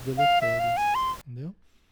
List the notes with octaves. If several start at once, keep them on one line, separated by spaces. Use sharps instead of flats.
F5
E5
F5
G#5
C6